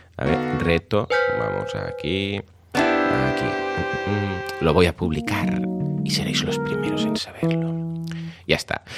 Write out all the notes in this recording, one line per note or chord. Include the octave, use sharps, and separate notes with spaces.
D3 B3 D#4 F#4 F5
B4 C5 G#5 F6 G6 B6
B3 D4 E4 G4 C5
A#3
D#4
F#3
D#4
D3
G#3
B3
A#4
G#4
D#4
A3
E3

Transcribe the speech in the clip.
a ver, reto, vamos aquí, aquí, mm, mm, lo voy a publicar y seréis los primeros en saberlo. Ya está.